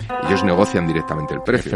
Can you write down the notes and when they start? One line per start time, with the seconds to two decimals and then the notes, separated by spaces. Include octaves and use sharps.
0.09 B3
0.25 C4 A5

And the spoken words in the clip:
ellos negocian directamente el precio.